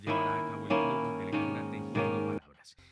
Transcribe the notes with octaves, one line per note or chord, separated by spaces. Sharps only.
D#3 A#3 C#4 E4
D#3 A#3 C#4 E4
G#2 D#3 A#3 C#4
G#2 D#3 A#3 C#4